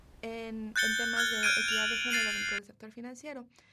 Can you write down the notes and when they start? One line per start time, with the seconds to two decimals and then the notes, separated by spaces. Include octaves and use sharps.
0.76 F#6 G6 A6 C#7 G7
1.17 F6 F#6 G#6 G7
1.43 F6 G6 G#6 D7 D#7
1.68 F7 F#7
2.11 A6 C7 D#7 F#7